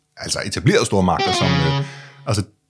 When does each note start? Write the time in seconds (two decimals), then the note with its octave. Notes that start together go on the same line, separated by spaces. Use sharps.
1.19 G4
1.27 F#4
1.34 F4
1.42 C#3